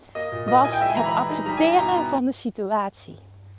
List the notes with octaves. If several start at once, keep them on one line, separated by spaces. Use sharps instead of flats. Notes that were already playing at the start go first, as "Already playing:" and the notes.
A#3 D#5
A#2
A#2 D#5
E4 G#5
G5
G#3 E5
G#5
E3 A#5
B5
E3
D#4
G3 A#5
E4 G#5
A#5
B2 A#5
B3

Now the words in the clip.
was het accepteren van de situatie.